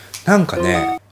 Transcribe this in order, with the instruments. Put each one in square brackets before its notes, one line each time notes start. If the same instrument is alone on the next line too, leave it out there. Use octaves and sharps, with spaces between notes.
[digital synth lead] F4 [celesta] C5 C6
[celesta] E4 D#6 [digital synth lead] F#5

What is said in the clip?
なんかね